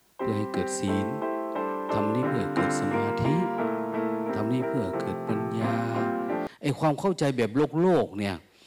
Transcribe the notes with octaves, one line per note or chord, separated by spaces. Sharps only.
G3 C4 G4 C5
G3 C4 G4 C5
A3 E4 G4 C5
A3 E4 G4 C5
G3 D4 A4 C5
G3 D4 A4 C5
D3 G3 C4 F4
D3 G3 C4 F4
G3 A#3 F4 A#4
G3 A#3 F4 A#4
A#2 A3 E4 A#4
A#2 A3 E4 A#4
G3 C4 E4 A#4
G3 C4 E4 A#4
C3 F3 A3
C3 F3 A3
A#2 G3 C4 F4
A#2 G3 C4 F4
F3 A3 D4 G4